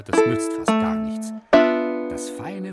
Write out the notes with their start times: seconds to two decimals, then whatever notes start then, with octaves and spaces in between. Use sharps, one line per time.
0.13 E4 A4
0.68 A3
1.53 B3 D4 F4 E5